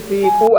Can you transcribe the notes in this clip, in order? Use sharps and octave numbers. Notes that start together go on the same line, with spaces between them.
G#5